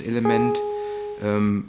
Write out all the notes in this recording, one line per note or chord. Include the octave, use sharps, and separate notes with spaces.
G#4